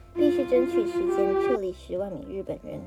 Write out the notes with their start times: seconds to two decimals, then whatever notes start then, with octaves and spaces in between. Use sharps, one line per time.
0.16 F4
1.09 G4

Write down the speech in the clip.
必须争取时间撤离十万名日本人。